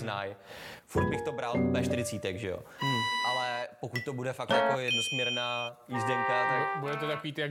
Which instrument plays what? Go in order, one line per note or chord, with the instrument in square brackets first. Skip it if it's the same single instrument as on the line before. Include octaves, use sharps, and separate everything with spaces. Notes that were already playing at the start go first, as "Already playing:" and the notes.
[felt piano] A#1 G2 G#4 B4 B5 G#6
A#4 G#5
F#2 C3 B3 D5 C7
D5
[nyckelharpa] B5
[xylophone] B6
[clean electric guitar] A3 A#3 C#4 [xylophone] C#5
[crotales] D#7 G7
[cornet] G4 [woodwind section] C5 A#5
[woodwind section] D#3 A3